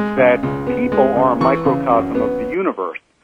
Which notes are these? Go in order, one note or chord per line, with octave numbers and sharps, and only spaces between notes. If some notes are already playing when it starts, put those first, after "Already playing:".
Already playing: G#3
C#3
C#2
B3
G#3
C#3
E3 C#6
C#3
F#2
B3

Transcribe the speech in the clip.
that people are a microcosm of the universe,